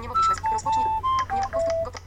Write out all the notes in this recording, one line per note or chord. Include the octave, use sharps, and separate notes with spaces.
E6
A5
A5
C6
G5
E5